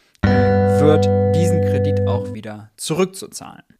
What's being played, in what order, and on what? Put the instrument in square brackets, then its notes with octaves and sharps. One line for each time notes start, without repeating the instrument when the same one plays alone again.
[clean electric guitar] G2 B3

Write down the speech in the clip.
äh, wird, diesen Kredit auch wieder zurückzuzahlen.